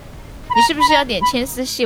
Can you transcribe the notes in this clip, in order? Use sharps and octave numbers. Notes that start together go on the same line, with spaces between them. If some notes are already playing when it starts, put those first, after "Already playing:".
B5
A#5
B5
A#5
B5